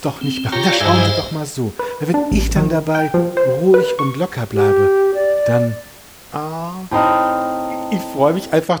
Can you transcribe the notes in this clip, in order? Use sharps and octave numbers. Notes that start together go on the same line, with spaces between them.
C4
F4 G4 C#5 G5 A#5
F4 D5 F5
G2 E4 G#4 C5 D#5 F5
B4
D4
A1
D#3
G5
F3
C5
B4
C#6
G4
D5
A2 C4 D#4 A#4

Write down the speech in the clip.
doch nicht machen. Ja, schauen Sie doch mal so. Weil wenn ich dann dabei ruhig und locker bleibe, dann, ah, ich freue mich einfach